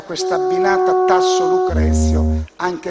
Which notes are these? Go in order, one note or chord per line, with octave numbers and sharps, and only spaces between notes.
F#4
D#2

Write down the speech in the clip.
questa abbinata Tasso-Lucrezio anche